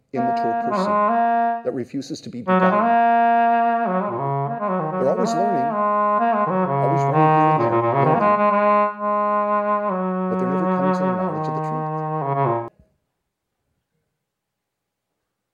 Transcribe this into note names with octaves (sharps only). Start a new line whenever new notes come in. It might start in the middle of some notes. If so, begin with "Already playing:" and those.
A#3
A#3
G#3
F#3
G#3
A#3
F#3
F#3
G#3
A#3
F#3
G#3
A#2
C#3
A#3
G#3
F#3
D#3
F#3
F#3
F#3
A#3
G#3
A#3
G#3
D#3
F#3
C#3
D#3
A#2
A#2
A#2
C#3
D#3
A#3
G#3
G#3
G#3
G#3
F#3
D#3
C#3
C#3
A#2